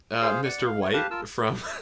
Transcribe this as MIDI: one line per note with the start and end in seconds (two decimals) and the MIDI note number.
0.22 0.41 68
0.22 0.41 72
0.22 0.41 77
0.44 0.63 74
0.44 0.63 78
0.66 0.80 77
0.81 0.91 73
0.93 1.07 67
0.93 1.07 71
0.93 1.07 77
0.93 1.07 81
1.11 1.21 65
1.11 1.21 70
1.11 1.21 81
1.11 1.21 88